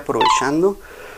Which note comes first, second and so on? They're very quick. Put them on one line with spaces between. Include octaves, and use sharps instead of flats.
A5 B5 C6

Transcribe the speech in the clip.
aprovechando.